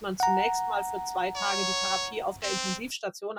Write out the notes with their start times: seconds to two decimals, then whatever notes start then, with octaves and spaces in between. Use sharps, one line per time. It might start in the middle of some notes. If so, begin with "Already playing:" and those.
0.20 F#5 A#5
1.36 C#5
2.42 C4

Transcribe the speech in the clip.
man zunächst mal für zwei Tage die Therapie auf der Intensivstation,